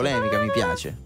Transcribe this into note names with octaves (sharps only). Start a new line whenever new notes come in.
B4
C#5
D5
C#5
B4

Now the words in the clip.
polemica, mi piace.